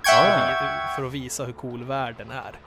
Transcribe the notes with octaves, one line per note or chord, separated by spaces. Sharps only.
E5 F#5 G5 C#6 G#6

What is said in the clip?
Ja, för, ja, att vi, för att visa hur cool världen är.